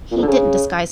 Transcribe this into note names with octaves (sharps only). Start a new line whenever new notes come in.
A#2
F2
D3
C#3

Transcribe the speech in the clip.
he didn't disguise